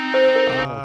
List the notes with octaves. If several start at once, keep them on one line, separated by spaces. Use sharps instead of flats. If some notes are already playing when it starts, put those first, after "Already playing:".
Already playing: C4 D#4
C5
A#4